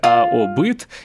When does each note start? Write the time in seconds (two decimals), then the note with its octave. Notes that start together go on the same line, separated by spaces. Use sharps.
0.04 F4